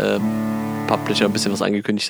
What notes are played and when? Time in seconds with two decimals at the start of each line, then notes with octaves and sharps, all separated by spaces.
0.16 A2 D3